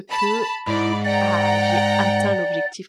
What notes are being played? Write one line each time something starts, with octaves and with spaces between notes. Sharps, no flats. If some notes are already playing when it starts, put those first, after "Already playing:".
A5 B5
G#2 E4 D5
D5 F#5 G5 A#5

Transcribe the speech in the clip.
que ah, j'ai atteint l'objectif